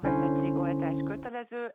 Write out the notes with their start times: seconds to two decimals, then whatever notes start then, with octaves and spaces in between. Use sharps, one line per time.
0.03 C2 D3 C#4 E4 C5